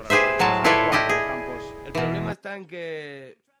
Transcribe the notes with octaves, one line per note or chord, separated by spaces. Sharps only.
G4 G#4 B4 C5 E5
A2 F#3 G#3 F#4 A5
E4 F4 A4 B4 C#5 D5
E4 G4 D5 D#5
G#4
B2 E3